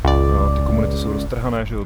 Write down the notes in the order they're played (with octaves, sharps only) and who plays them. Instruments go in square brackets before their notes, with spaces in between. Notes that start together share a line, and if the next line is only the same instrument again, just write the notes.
[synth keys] C#2 D5